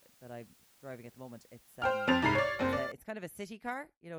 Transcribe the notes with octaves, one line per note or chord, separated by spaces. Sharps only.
C5 G5 F6
F2 C4 C5 A6 F7
C2 G#2 A#5 B5 C7
C#5 D5
F#1 C4 C5
D5